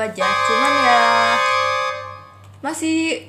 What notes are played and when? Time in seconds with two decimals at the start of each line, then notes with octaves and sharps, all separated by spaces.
0.21 C5 D5 G#5 C#6 D#6